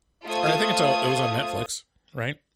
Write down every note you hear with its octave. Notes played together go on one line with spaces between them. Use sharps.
A3 F4 A4 C5 D#6 G#6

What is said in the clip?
or I think it's all, it was on Netflix, right?